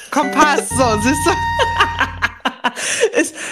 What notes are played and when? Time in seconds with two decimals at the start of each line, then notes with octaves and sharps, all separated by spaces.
0.23 G3 F#5 B6
0.71 G1 F2 A#5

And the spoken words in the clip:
Kompass, so, siehst du? ist,